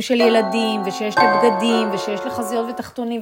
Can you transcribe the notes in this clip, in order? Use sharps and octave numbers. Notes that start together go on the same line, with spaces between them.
A3 C4 F#4 E5
D#4 F4 C#5 F#5 A5 C6 C#6 G6
F#4 A4 A#4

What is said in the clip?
של ילדים, ושיש לבגדים, ושיש לחזיות ותחתונים